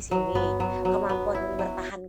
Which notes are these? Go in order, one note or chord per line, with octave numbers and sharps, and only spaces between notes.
F#3
B3
F#3
F#3
B3
E4
F#3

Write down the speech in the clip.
sini, kemampuan bertahan